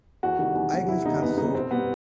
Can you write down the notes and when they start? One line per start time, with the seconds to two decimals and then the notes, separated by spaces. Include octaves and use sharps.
0.23 E2 F#4
0.39 C3 D#3 G3
0.55 E2
0.73 C3 D#3 G3
0.88 E2 E4
1.05 C3 D#3 G3 D#4
1.22 E2 B3
1.38 C3 D#3 G3 D#4
1.55 B2 C4
1.71 G3 B3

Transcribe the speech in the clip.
Eigentlich kannst du